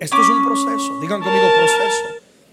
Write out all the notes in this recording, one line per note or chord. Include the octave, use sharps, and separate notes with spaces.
C#4 D6
A#4 A5